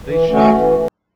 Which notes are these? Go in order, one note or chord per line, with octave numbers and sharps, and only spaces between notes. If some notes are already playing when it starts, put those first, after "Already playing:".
E3
A3 C#4 F#4
E3